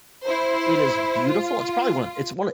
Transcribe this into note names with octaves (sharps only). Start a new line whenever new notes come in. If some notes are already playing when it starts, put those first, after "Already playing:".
E4 C5
F4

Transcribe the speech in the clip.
It is beautiful. It's probably one. Of, it's one.